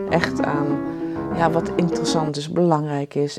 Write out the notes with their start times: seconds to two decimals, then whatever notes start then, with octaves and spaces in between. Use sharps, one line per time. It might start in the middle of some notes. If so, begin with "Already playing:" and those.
Already playing: G3
0.09 E2
0.24 C3
0.39 C#4
0.54 E3
0.70 C#4
0.85 E3
1.00 E3
1.15 C#2
1.31 C2
1.46 G3
1.62 G3
1.77 E3
1.92 A#3
2.08 C#4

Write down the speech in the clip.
Echt aan ja, wat interessant is, belangrijk is.